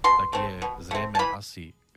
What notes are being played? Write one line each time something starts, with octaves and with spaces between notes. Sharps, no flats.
B2 C6
A3 C4
B2
A3 C4
A5
E3 B5